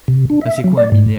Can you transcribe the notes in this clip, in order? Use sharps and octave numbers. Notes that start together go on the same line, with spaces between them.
C3
D4
E5
F#3
D5
G#2